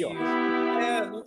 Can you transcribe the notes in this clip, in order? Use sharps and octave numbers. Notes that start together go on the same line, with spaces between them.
B3 E4 G4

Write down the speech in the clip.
Pra pior. É, não,